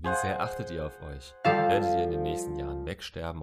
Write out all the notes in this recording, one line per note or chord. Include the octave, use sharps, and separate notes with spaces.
G#4 C5 F#5
F3 G3 A4 F5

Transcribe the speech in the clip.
Wie sehr achtet ihr auf euch? Werdet ihr in den nächsten Jahren wegsterben